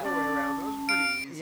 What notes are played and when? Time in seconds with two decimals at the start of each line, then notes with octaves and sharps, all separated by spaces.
0.05 C#4 D5 A5
0.89 F5 D7